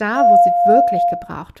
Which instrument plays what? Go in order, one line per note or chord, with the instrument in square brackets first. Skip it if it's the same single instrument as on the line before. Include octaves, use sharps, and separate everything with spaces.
[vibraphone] F5